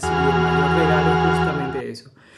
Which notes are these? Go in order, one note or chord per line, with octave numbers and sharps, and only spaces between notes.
E2 F#4 G#4 F6